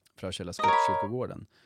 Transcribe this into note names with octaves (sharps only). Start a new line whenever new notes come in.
A#4 C#5 D#5 B5